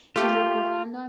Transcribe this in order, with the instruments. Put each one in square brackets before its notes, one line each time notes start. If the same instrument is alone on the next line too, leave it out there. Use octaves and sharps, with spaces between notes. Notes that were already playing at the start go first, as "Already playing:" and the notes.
[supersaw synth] A3 G4 [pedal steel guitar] F4